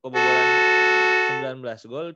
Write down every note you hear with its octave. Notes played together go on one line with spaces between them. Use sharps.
F#4 A4